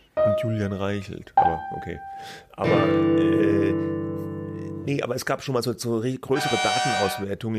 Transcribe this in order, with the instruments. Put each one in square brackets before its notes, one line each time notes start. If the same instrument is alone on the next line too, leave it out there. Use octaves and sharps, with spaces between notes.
[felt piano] D#5
G5
[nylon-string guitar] G2 B2 D3 E3
[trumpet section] G3 D#5 F#5 G5